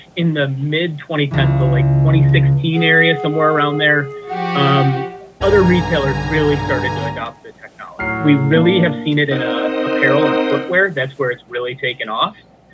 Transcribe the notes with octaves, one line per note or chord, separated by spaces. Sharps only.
C#2 E3
G#4 F#5
F3 F#4 G4 F#5
B1 G2 D3 G#5 A#5
A2 F#3 F6 C7
A#3 D4
C4 D#4 A#4 C5 D#5 F#5